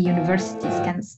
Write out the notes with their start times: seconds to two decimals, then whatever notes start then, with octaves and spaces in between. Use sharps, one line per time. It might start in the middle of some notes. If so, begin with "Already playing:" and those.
0.05 E2 F3
0.39 A3
0.63 G#2 D#3 F3 F#3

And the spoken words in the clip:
universities can